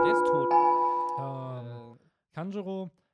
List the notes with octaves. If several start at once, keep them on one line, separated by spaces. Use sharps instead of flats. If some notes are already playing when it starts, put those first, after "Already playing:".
Already playing: D4 F4 B4 G#5 B5
G#5 B5